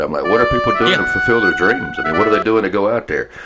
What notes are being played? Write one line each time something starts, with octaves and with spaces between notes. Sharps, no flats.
D5
E5
F#5
F#5
E5
D5
E5